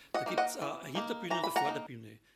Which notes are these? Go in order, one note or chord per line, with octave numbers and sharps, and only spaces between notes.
D#5 F#5
A#3 D#4
D#5 F#5
E3
A#3 D#4
E3 A#5
B5
F#5 A#5
A#3 D#4